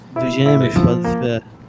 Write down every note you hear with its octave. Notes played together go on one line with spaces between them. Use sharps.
E4
E4
F3
A#3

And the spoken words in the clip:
Dos gêmeos, pode ser.